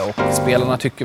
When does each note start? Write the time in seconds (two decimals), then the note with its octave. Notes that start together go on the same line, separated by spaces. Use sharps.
0.18 G1 D2 G3 C4 A#4 F5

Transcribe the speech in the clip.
och spelarna tycker